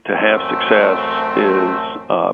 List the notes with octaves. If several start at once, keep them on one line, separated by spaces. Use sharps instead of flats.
A1 F#2 A3 C4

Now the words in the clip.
to have success is uh,